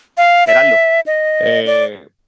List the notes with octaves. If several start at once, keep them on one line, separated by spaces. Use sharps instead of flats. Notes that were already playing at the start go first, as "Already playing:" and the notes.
F5
E5
D#5
D5